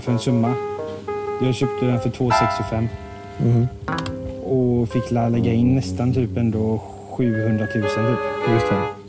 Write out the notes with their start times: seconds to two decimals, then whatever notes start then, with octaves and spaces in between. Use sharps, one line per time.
0.06 A2
0.27 C#3
0.46 G#4
0.78 D#3
1.08 G#4
1.27 G#4
1.63 G#4
1.92 C4
2.30 E5 F5 G5 A5 B5 E6
3.88 D#3 E3 C4
4.91 C5
5.34 F#2
7.22 C#5
7.82 G#3 D4 G#4
8.41 D4 F4 G#4 B4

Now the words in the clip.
för en summa. Jag köpte den för 265 Mhm. och fick lägga in nästan typ ändå 700 000 typ. Just det.